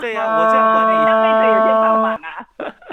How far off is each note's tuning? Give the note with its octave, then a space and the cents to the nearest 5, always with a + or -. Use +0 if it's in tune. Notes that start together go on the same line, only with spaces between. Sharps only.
A3 +10